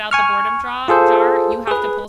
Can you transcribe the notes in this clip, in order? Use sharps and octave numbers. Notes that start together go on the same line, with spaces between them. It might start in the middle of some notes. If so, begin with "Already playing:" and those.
G#5 C#6 F6
F4 G#4 A4 C5
G#4 B4